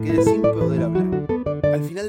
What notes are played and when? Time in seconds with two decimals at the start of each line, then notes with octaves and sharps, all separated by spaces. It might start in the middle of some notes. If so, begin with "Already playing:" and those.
Already playing: A2
0.10 E4
0.18 B4
0.26 A3 A4
0.44 A2 D5
0.61 E3 B4
0.78 E4
0.95 F#3 F#4
1.12 D3 F#4
1.29 B3 A4
1.46 D3 D5
1.63 D3 D5